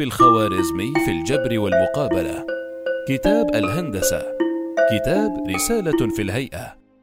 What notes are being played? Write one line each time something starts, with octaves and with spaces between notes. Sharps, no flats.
E4 D6
E4
E4 G5
C5
C5 E5
E4
C5
C5
D4 D5
A4
C5
E4
C5 E5
D4
A4 G5
E4